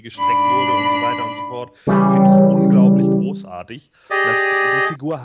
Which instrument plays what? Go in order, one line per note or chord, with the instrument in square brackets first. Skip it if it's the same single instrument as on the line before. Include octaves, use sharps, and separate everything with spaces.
[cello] G#2 D4 [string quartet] B5
[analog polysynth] C#3 E3 G3
[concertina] G4 G#4 D5 D#5